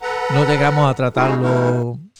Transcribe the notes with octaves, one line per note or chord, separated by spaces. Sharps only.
A4 B4 F#5 A#5
D3 G#3 D#4 E4 F#4 G#4
C3 E3 A3 D#4 E4 A#4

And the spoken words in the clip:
no llegamos a tratarlo